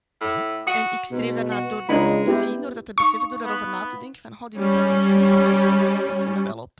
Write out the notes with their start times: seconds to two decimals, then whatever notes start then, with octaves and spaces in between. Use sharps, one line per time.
0.21 A2
0.67 F#4 D#6
1.11 G#2 B2
1.51 F#4
1.89 C#2 G#3 D4 D#4 B5
2.26 B3 E4 G4
2.98 D#4 F5 C#6
3.44 B3
4.58 G3 C#4